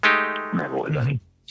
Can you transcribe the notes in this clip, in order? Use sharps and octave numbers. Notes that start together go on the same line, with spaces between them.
G#3 A3 D#4 G4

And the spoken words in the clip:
megoldani.